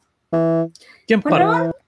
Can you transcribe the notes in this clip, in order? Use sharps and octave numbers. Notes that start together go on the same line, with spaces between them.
E3
E3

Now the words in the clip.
¿Quién para?